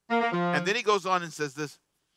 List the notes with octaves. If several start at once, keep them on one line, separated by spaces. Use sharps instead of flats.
A#3
A#3
F3